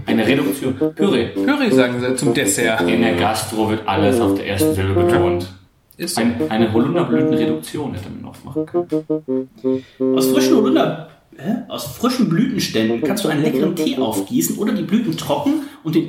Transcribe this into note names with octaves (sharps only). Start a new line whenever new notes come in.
G2
F2
G2
C3
D#3
D#3
C3
A#2
G2
C3
C3
A#2
G2
F2
F2
D#3
C3
A#2
G2
D#3
F3
D#3
F3
D#3
F3
D#3
D#3
F3
D#3
D#3
C3
C3
C3
A#2
D#3
C3
D#3
D#3
C3
D#3
D#3
C3
G2